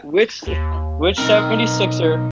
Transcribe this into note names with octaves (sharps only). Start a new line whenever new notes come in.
D#2
B1 C4 D#4 A#4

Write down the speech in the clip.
Which which 76er?